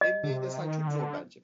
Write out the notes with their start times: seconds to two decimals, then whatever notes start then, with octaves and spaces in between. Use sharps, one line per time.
0.01 D#5
0.23 D3
0.30 C3
0.59 D#3
0.88 D3